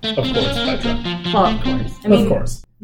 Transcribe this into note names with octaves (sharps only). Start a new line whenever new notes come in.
A3
C4
A#3
C4
C#4
A#3
C4
A#3
F3
F3
A3
C4